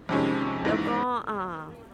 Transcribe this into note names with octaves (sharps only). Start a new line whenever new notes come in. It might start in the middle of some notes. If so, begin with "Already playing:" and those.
F2 C3 D#3 G#3 C#4
A#1 G#2 E3